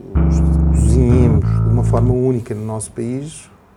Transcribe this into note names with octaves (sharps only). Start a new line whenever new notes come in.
C#2 E3
D#1 G#1 E2 D3
A1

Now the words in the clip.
os cozinhemos de uma forma única no nosso país,